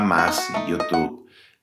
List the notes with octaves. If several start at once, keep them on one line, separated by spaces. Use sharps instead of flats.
F#4
D#4
F#4
A3 D#4
D#5
F#5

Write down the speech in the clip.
más YouTube,